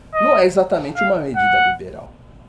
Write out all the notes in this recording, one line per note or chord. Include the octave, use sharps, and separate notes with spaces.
D#5
F5
F#5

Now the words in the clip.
não é exatamente uma medida liberal.